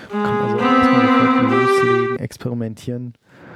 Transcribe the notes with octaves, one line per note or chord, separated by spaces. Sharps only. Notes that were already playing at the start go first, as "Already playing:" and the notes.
G#3
B3 C4
G4